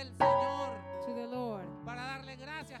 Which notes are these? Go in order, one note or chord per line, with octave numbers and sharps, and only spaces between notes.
C#5 G5 A#5 B5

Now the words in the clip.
el Señor to the Lord para darle gracias